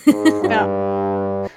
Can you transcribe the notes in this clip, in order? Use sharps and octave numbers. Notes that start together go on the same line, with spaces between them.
G#2
G2